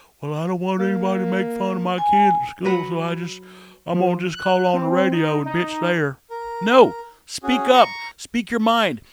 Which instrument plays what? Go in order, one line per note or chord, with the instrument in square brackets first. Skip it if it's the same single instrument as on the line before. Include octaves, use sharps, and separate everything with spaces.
[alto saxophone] A#3
[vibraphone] G#5
[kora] F#3 B4 F#5
[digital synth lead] F3
F#6
C4
D#4
D#4
[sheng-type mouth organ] A#4
C#4 F#4 G#4
A#5 C#6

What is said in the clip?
"Well, I don't want anybody to make fun of my kid at school, so I just I'm gonna just call on the radio and bitch there." No, speak up, speak your mind.